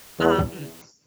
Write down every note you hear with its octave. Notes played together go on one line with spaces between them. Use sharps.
E2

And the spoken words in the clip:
Um,